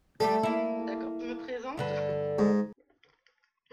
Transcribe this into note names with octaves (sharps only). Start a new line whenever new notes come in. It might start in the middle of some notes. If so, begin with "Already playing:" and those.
G3 A3 G4 A4
A#3 E4
G2 D3 B4
G#2